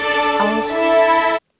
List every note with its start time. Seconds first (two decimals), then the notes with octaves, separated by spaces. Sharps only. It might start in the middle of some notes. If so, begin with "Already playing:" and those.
Already playing: D4 A4 D5 A5
0.70 E4 A4 E5